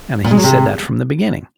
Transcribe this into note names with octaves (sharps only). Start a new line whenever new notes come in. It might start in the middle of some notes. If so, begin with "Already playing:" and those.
A#2
G#3
F#3
C3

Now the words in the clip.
And he said that from the beginning.